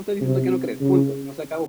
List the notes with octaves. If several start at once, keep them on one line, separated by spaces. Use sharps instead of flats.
C3
C#3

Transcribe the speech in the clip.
está diciendo que no crees, punto. No se acabó.